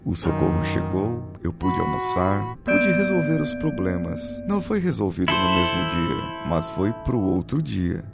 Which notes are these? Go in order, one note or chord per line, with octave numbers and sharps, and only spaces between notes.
F#2 D#3
F#4 B5
A#3 B3 D5 G6 D7
E4 A4 C5